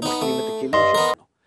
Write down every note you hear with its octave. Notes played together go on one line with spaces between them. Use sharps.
B3 D#4
A3
G2 D#5 C6
B3 A#4